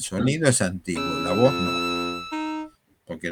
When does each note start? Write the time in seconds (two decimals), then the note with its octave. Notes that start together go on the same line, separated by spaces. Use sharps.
0.96 C#3 E6
1.44 F2
2.32 D#4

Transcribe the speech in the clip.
sonido es antiguo, la voz no. Porque